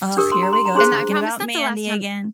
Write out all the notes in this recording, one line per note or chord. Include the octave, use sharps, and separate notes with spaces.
D4 G4 A#4 D#6
C6
A#5
C6
A#5
D4 G#4 C5 C6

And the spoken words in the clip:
Oh, here we go. And I promise about Mandy again.